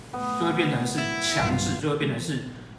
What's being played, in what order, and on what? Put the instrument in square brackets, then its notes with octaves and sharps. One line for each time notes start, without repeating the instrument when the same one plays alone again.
[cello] A3 [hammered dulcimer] B3
[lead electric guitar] E4
[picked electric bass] B1 G2 [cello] A#3 F4